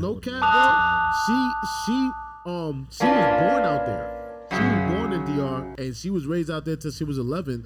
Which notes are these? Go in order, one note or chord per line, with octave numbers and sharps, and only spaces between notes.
A5 D6 D#6 F#6 F7
A#3 C#4 D4 F4 B4
F#2 C#3 F#3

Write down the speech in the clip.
No cap, bro. She she um she was born out there. She was Hmm. born in DR and she was raised out there till she was eleven.